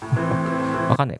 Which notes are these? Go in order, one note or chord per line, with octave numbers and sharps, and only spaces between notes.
A2
E3 C4 E4
A2
E3 C4 E4
A2
E3 C4 E4